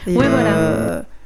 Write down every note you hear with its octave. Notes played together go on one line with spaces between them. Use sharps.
B2
A2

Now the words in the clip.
Et, Ouais, voilà.